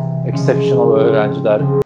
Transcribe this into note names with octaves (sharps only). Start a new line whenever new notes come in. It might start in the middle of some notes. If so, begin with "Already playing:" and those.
Already playing: C3 E3 A#3
C#3 F3 G#3 C#4
F3 C4 G4
C#3 F3 C4